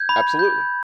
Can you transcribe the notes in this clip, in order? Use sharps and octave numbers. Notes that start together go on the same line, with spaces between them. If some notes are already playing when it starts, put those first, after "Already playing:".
Already playing: G6 G#6
B5
G6